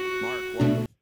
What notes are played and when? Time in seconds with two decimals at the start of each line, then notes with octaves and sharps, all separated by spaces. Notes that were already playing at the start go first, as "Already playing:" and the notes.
Already playing: F#4
0.60 B2 A3 D4